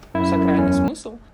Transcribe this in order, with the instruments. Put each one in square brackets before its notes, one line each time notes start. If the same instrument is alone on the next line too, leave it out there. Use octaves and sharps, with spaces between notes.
[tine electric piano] F#2 E4
F#2
E2 C#4